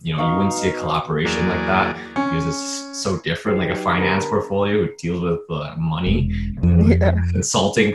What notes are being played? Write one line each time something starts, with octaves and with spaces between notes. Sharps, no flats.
B2 D#4 F5 C#6
E2 F#3 A#3 G#4 D5
C#4
F#3 D#4 G4 B4 C7
D3 B3 G4 A#4 A5 B5
E1
F2